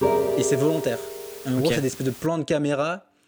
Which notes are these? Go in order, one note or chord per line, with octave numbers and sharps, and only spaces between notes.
G4 G#4 A#4 C#5 D5 E5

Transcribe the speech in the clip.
Et c'est volontaire. Et en gros, c'est des espèces de plans de caméra